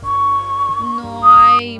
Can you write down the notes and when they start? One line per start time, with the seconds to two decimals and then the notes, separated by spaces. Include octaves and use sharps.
0.04 C#6
1.23 D#6